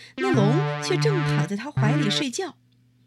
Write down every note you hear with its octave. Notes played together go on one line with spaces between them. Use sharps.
C4
C3
D3
C3
D3